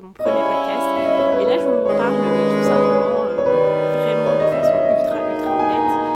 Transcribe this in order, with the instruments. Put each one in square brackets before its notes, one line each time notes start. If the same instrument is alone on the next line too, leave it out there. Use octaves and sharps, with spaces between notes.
[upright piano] D#5
[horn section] C#3 G3 C#4 E4 [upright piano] C#5
[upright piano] E5
D#5
C#5
B4
B4
C#5
[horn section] G2 D#3 G#3 C#4 [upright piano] C#5
[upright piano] B4
B4
C#5
B4
C#5
C#5
[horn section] D#3 G3 B3 [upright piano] B4
[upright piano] C#5
D#5
E5
D#5
C#5
D#5
[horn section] B2 A#3 D#4 G#4
[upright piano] G5
G#5
A#5
A#5